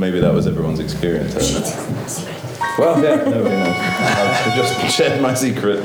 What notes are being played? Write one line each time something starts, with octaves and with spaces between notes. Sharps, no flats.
C2 D#3 F#3 A3
C2 C#4
A#5 C#6 G6 A#6
D#4
F#5 C#6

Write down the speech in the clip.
maybe that was everyone's experience. I don't know. Well, yeah, nobody knows. I've just shared my secret,